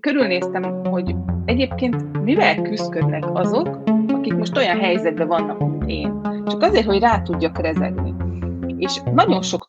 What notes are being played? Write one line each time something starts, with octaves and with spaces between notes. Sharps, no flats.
C#3
F#3
F#3
F#3
F2
F2
F2
F2
D3
D3
G#3
F3
F3
D3
F3
G#3
C#3
A3
C#4
F3
C#3
A3
A3
F3
G#3
D3
D2
G#3
G#3
G#3
D2
D2
F2
F2
F2
F#3
F2
F2
F2
F2
C#4
B2
F#3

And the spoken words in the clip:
körülnéztem, hogy egyébként mivel küzdködnek azok, akik most olyan helyzetben vannak, mint én. Csak azért, hogy rá tudjak rezegni. És nagyon sok